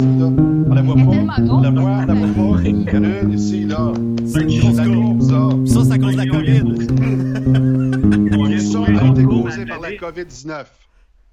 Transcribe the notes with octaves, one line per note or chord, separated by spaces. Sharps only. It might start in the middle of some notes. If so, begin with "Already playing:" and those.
Already playing: C3
D#3
C3
C3
G#2
A#2
C3
G#2
G#2
F2
G#2
G#2
G#2
A#2
D#3
A#2
A#2
C3
A#2
C3
D#3
C3
A#2
C3
C3
G#2
G#2
G#2
C3
C3
A#2